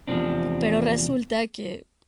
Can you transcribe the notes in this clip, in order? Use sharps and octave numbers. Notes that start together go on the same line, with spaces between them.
E2 C3 F3 C4 D4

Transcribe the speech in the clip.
Pero resulta que,